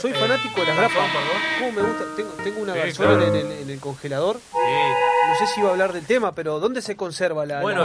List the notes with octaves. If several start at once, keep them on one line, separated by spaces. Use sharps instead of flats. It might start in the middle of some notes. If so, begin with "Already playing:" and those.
A4
E4
D#4 E4
D#4 A#4
A#4
G#2 A4 C#5
B4 G#5 A#5